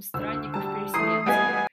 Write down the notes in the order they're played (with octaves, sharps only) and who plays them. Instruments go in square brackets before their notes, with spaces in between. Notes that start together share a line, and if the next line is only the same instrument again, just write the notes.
[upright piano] D2 [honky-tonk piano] E6
[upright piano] G3 E6 [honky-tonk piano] A5
[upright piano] E3 A3 [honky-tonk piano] D#6 C7
[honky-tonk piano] G3 B3 [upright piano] D#5 F#5 [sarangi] G#5